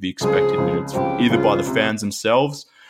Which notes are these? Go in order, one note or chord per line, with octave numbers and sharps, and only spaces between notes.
C#2 C#3 F3 G#3 C4 G#4
C#2 C#3 F3 G#3 C4
C#2 C#3 F3 G#3 C4 G4
C#2 C#3 F3 G#3 C4 F4
C3